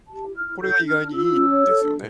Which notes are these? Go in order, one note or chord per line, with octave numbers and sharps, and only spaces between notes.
G4 A5
E4
F6
E4
A4 G6
D4
F6
D4
F4 E6
C#4
C#5
A4
D4